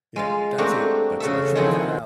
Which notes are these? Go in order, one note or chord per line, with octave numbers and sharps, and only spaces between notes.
G#3 F4 F5
A3 A#3 C4 D4 F#4 G4
C#3 F#4 A4 E5
D#3 F3 C4 E4 G#4 F#5